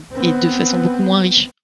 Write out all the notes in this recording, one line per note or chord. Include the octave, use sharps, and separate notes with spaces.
B3 C4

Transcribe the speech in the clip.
et, de façon beaucoup moins riche.